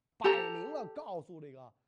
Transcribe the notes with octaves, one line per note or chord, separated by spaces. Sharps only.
G4 A4 A5 A#5